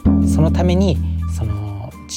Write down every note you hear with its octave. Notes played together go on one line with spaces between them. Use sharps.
E2 G#3 C#4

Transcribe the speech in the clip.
そのためにその